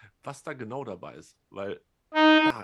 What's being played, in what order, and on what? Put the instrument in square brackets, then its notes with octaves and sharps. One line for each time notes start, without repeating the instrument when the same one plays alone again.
[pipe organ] D#4